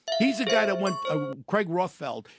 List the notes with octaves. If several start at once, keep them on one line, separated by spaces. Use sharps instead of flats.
E5 F5
G#4 C5 E5
C#6
C5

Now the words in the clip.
He's the guy that went, uh, Craig Rothfeld.